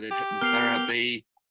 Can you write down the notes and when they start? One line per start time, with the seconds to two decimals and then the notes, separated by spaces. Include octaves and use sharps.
0.11 G4
0.41 B3 A#4 F6 C7 F7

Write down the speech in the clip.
did hypnotherapy.